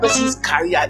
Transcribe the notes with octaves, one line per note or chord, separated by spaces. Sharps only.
C#4
E5
C4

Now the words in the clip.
person's career